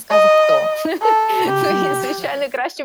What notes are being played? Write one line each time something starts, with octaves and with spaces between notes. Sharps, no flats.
D#5
A4
G4